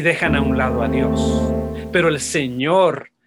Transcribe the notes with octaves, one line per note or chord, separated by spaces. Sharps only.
D#2 A3 C4